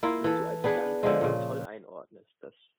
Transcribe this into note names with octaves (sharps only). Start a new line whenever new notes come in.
A#3 E4 F4
E3 A4
B3 D4 G#4 B4
D3 F3 G#3
A#2 C#3